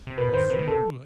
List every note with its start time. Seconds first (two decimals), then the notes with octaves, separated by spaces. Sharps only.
0.07 C3
0.17 B2 B4
0.29 B4
0.33 D#3 C5
0.50 C3 B4
0.59 D#3
0.67 C3 A4